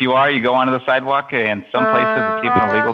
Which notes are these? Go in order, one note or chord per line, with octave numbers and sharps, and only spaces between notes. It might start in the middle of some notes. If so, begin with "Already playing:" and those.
A3
B3
D4